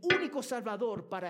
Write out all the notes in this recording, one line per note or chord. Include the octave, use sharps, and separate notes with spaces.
B3 D4 G4 A#4 G#5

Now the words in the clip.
único salvador para